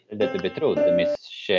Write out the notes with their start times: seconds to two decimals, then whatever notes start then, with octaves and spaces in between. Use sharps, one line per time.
0.21 C4
0.77 D4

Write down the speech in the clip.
lite betrodd, Miss